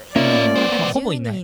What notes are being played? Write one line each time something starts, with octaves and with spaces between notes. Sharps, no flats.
A#3 C#4 D#4 F4 D5 E5
B3 C5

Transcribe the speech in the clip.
ええやろ、だってまあほぼいない。